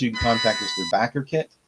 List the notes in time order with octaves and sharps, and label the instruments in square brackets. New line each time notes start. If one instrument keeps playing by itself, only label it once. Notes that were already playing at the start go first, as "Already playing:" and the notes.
[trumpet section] G#3 B3 F#4 B5